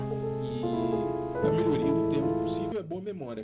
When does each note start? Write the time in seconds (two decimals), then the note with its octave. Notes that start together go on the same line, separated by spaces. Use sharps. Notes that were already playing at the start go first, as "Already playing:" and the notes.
Already playing: C3 G#3 G#4
0.11 G#4
0.23 A4
0.63 F4
0.73 E4
0.82 F4
0.92 G#4
1.35 B4
1.42 A2 E3 G#3 A4
1.82 E4
2.22 F4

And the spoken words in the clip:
E a melhoria do tema possível é boa memória.